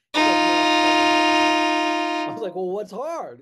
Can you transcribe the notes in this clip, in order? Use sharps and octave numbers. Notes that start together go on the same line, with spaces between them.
D#4 F4